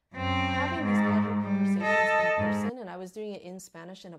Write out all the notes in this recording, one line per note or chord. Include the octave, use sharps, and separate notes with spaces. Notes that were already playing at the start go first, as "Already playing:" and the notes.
F#2 C4
G#2
G3
A4 D#5
G#2